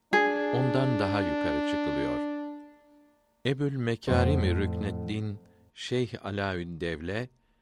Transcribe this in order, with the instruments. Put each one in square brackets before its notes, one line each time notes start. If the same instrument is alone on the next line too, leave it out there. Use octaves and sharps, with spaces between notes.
[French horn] D4 [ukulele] G#4
[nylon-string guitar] F2 A2 C5 F#5 G5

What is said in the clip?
Ondan daha yukarı çıkılıyor. Ebül Mekarimi Rükneddin Şeyh Alaüddevle